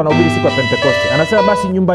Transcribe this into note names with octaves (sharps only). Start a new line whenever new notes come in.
G#2 B3 G4 E5
E5 B5
D5
B4